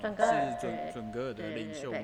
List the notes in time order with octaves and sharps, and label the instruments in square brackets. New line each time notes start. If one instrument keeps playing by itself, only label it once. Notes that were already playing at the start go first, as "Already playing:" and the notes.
[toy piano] D#5 F5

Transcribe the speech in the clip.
准噶尔，是准准噶尔的领袖吗？